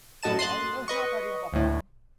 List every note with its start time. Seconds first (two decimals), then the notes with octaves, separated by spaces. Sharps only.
0.23 F#2 A2 F#4 D#5 A5 E7
0.39 C6 D#6 F#6 A6
0.88 B4 D#5 C#6
1.53 D2 A2